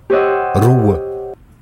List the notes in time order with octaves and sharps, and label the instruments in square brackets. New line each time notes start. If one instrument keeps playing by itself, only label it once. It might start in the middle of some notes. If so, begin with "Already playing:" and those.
[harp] G4 C5 C#5 D#5 F#5 E6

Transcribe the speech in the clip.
Roeien,